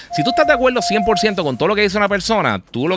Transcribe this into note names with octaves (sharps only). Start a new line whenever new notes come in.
F5
F5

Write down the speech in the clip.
Si tú estás de acuerdo 100% con todo lo que dice una persona, tú lo